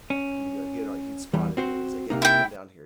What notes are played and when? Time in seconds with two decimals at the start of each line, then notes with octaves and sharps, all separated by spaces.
0.10 C#4
1.34 E2 E3 G3
1.57 C4 F#4 C5
2.10 C3 A#3 D#4
2.22 E4 G5